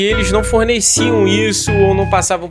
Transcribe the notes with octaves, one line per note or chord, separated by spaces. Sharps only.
A#1 F#2 B4 F6 C#7
G#2 D4 E4 A4 B5 F#6
C#2 G#2 E3 G#5 G#6 D#7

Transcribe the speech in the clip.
eles não forneciam isso ou não passavam